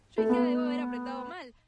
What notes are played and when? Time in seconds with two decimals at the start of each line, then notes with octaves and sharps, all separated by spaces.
0.18 A3
0.29 B3